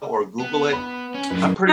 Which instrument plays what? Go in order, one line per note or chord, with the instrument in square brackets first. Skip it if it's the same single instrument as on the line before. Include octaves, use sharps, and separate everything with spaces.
[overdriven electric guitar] B3
[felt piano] B5
[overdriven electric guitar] C#4
[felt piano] F#2 [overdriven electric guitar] A2 B4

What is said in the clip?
or Google it, I'm pretty.